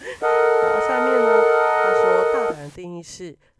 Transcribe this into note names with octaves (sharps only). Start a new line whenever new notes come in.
A4 A#4 D#5 F#5